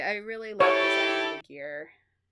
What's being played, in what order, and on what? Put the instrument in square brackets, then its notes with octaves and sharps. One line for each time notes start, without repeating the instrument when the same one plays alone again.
[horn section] E4 G4 A4 [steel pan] C#5